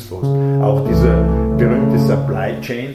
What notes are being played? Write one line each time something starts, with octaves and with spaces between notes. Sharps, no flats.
C#3
C2 E3 A3
C#3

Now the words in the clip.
fast. Auch dieser berühmte Supply Chain,